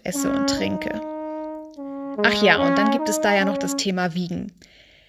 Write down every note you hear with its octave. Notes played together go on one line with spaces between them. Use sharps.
C#4
D#4
C#4
G#3
C#4
D#4
C#4